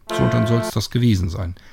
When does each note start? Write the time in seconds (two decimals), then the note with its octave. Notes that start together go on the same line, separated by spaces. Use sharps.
0.09 F3 A3
0.49 F3 A3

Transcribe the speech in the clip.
So und dann soll es das gewesen sein.